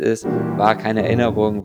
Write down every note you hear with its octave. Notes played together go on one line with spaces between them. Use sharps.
A#2 E3 G3 A#3 D4 F#4
F#2 A#2 D3 G3 A#3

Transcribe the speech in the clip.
ist, war keine Erinnerung,